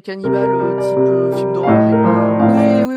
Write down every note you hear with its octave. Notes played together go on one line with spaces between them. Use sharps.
C3 A#4
A#4
G3
D5
C3
G3
F5
A2 D#5
A#4
F3 C5
D5
A2 F5
D5